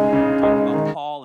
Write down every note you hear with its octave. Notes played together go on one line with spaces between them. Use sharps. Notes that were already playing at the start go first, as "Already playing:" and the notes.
Already playing: C#3 G#3 D#4 G#4
C#3
G#3 D#4 G#4
D#3